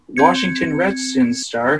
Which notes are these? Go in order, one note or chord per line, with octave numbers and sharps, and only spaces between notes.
C4 G#6 C#7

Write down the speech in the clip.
Washington Redskins star